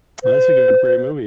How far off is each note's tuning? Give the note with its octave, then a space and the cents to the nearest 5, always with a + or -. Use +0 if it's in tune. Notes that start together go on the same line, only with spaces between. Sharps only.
C5 -30